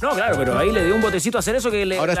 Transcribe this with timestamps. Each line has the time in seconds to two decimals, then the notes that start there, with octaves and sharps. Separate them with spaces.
0.06 F#5
0.27 G#2
0.50 G3 D5
0.74 D#2 G4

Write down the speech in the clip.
No, claro, pero ahí le dio un botecito a hacer eso que le, Ahora la-